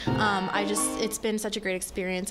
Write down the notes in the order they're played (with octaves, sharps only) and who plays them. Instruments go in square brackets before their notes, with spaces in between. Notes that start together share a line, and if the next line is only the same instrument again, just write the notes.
[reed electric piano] D2 A2 C3 [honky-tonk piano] E3 [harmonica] F#5 A#5 F6
[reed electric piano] A5
[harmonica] D#3 [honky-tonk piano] D4
[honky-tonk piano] C4 C#6